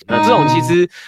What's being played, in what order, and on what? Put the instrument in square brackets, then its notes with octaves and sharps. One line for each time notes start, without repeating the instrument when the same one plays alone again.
[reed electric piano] G#2 [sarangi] D#4
[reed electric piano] D3
B2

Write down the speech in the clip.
那这种。其实，